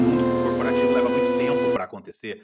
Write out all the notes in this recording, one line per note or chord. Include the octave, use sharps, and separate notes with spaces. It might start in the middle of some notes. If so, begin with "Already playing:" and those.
Already playing: E2 B2 A3 C4 F4
C5
B4
B4